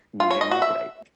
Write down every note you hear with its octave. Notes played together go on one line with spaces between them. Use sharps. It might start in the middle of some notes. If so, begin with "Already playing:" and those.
F4
C#5
D#5
F#4
E5